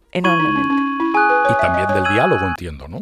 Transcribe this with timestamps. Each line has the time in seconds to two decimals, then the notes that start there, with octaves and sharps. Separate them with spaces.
0.24 E4 C#6 G#6 D#7 F#7
0.39 D#4
0.55 C#4
0.70 C#4
1.00 E4
1.14 G#4 G#5 D#6 F#6
1.30 B4
1.45 C#5
1.59 E5
1.74 D#5
1.89 C#5
2.04 E6 G#6 D#7 F#7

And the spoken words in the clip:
enormemente. Y también del diálogo, entiendo, ¿no?